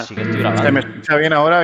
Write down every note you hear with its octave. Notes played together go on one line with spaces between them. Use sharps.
A2 F3 G#3 A#3 E4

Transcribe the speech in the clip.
sí que estoy ¿Se grabando. me escucha bien ahora?